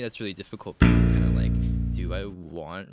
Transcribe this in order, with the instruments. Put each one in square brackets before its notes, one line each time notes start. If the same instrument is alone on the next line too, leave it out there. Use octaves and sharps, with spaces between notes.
[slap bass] A#1 F2 A#2